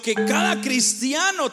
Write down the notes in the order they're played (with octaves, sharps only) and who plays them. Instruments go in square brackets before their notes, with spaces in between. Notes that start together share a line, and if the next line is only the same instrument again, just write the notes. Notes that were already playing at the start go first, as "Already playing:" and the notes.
[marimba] G#3 A4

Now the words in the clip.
que cada cristiano